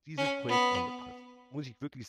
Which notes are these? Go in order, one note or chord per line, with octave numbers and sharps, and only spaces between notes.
C#4
B3